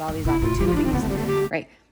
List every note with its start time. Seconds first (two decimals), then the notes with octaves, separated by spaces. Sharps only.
0.08 G2
0.25 B2 E4
0.42 A2 F4
0.59 G3 G4
0.67 F3 F4
0.75 E3 D4
0.84 C4
0.93 D3 B3
1.01 A3
1.09 G3
1.18 A3
1.27 G4